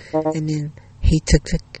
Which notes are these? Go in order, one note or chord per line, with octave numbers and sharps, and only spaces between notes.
D#3
D#3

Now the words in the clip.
And then he took the